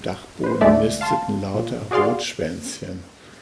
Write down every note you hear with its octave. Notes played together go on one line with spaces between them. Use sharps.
B4 C5
D2 G#3 A3 D5 E5
F5 A5 C6
A#2
F#4 G#4 D5 F5 C6